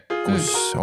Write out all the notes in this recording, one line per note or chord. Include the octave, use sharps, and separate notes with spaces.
F4 G#4
G#4
F#4 A#4